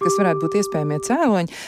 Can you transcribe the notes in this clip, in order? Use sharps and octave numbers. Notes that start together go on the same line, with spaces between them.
G4 D6